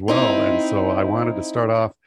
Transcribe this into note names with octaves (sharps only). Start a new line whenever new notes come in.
C4 D#4 E4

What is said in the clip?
well. And so I wanted to start off.